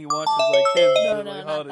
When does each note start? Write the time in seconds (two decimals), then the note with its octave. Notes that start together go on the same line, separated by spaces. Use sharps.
0.10 D6
0.27 A5
0.39 E5
0.53 C#5
0.65 E6
0.77 C5
0.96 D#5